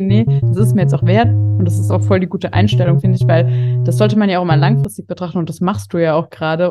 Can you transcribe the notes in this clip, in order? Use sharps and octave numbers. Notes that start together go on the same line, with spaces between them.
A#2
C#3
A#2
B2
C#3
A#2
G#2
G#2
B2
C#3
B2
B2
C#3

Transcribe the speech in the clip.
nee, das ist mir jetzt auch wert. Und das ist auch voll die gute Einstellung, finde ich, weil das sollte man ja auch mal langfristig betrachten und das machst du ja auch gerade.